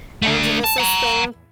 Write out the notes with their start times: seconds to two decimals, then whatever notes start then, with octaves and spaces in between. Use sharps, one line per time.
0.22 A3 D4
0.64 A5
0.78 F#5 A#5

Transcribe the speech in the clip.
onde vocês têm